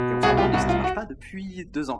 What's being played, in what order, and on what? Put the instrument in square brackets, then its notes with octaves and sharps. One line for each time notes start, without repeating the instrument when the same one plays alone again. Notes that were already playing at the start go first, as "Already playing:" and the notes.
Already playing: [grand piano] B2
C2 F#4 G#4
F4 G4
C2 F#4
F4
F#4